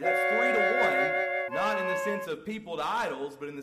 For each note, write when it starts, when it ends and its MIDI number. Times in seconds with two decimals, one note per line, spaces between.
0.03 1.48 66
0.03 1.48 73
0.03 1.48 74
0.03 1.48 77
1.50 2.24 73
1.50 2.24 81
1.50 2.24 84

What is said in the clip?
That's three to one, not in the sense of people to idols, but in the